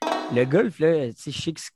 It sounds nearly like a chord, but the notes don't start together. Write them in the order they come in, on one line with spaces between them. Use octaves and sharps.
D#4 E4 F#4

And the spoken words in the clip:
le golf, là, tu sais, je sais que